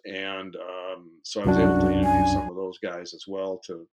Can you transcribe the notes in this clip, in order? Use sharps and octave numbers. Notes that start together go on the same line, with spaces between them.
C2 F#2 D4 F#4
G#5